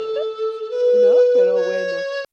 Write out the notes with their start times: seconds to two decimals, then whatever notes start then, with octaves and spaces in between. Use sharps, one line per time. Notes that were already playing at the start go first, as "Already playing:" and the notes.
Already playing: A4
0.63 A4
0.71 B4
1.55 C#5